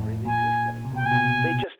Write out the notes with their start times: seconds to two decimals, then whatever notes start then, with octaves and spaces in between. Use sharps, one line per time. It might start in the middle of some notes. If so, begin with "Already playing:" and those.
Already playing: F2 A2
0.25 A#2 G#5
0.85 C3
0.94 B2 G5
1.03 A#2 G#5
1.12 B2